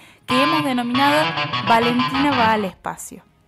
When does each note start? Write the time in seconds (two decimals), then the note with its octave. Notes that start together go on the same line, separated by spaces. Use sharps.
0.30 D3
0.95 B2
1.09 D3
1.22 E3
1.37 D3
1.53 B2
1.67 E3
1.83 E3
1.99 D3
2.14 E2
2.32 A2
2.38 F#2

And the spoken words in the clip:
que hemos denominado Valentina va al espacio.